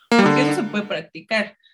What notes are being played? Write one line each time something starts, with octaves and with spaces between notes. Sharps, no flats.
A#3
G3
D3